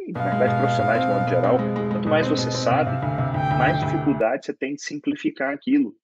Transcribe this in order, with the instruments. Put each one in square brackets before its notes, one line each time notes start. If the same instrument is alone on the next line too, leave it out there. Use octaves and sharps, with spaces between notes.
[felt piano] B2 [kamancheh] F5
[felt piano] G#3
B2
B2
B2
C4
B2
B2
C4
G#3
G#3
G#3
[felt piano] B2 [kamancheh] D#5
[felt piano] C4
B2
C4
[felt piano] C3 [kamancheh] F5
[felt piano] C3
D2
C3
[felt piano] D2 [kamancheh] G5
[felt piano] D2
D2
D2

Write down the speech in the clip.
na verdade profissionais de modo geral, quanto mais você sabe, mais dificuldade você tem de simplificar aquilo.